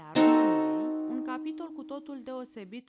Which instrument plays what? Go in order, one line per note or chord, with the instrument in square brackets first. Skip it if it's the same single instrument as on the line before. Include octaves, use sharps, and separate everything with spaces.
[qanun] C4 D#4 F#4 A4